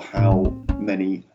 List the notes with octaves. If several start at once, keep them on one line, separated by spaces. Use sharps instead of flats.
A2
G3
C4
C#4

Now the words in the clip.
how many